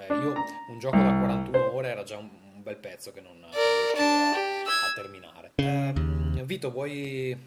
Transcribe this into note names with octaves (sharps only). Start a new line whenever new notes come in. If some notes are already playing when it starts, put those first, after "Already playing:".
D4
A#5
C2
C5
A#4 D5
D4 A5
G4
E6 G#6
C#3
D#2